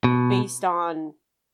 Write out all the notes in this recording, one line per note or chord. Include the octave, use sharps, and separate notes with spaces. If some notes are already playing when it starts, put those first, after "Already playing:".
B2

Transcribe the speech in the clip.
based on